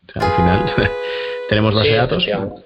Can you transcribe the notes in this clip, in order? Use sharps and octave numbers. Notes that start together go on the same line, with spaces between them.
F4 G#4 B4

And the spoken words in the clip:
al final tenemos base de datos,